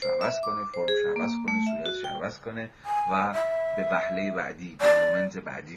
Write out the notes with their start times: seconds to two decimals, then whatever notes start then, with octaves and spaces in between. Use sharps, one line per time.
0.02 C5
0.21 E5
0.43 D6
0.74 C5
0.88 G#4
1.16 A#3
1.48 A3
1.67 E5
1.86 F#4
2.04 G5
2.85 G#5
3.32 E5
4.81 D5